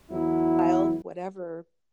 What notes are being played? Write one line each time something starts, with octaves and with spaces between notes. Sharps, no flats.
E2 F#3 E4